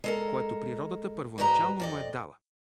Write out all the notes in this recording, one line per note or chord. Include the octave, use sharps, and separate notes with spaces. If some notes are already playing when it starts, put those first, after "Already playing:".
G#3 A4 A#4
D2 G#2 F#4 B4 D#5 A#5
F2 D5 D#5